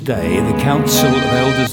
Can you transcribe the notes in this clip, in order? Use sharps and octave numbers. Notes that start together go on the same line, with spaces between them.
D#2 C#3 G#3 B3
D#5 G5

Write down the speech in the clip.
day, the council of elders